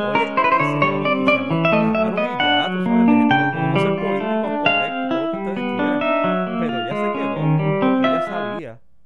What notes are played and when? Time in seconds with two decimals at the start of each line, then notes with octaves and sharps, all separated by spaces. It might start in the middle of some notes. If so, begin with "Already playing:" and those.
Already playing: G#3
0.15 C#4 A#4
0.37 E4 C5
0.44 B4
0.52 C5
0.60 D3 C#5
0.82 G3 C#5
1.05 C4 D5
1.27 C#4 D5
1.51 E3
1.65 E5
1.72 A3 D#5
1.95 F#3 E5
2.17 B3 D#5
2.40 D4 F#5
2.63 F#3
2.86 A#3
3.08 D4
3.31 C#3 G5
3.53 E3
3.76 G3
3.98 F4
4.20 A3
4.44 D4
4.66 G#3 F5
4.88 C4
5.11 E4
5.33 G3
5.57 B3
5.79 D4
6.01 D#4 E5
6.24 F#3
6.47 A#3
6.69 F4
6.91 G#3
7.15 C#4
7.36 D#3
7.59 G3
7.82 C4
8.04 F4 E5
8.27 G#3